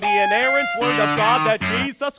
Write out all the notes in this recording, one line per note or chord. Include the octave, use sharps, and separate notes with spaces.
G#5
F5
D3
D#3
F#2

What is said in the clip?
the inerrant Word of God that Jesus